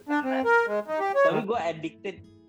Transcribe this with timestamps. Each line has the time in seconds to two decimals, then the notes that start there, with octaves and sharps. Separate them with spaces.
0.09 D4
0.24 C4
0.44 A#4
0.67 G#3
0.88 D#4
1.00 G4
1.15 C#5
1.29 D#3